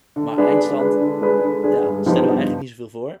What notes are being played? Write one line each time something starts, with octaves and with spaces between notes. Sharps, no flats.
D3
G#3 D4 G#4 B4
D3
G#3 D4 G#4 B4
D3
G#3 D4 G#4 B4
D3
G#3 D4 G#4 B4
G2
F3 B3 D#4 G4
G2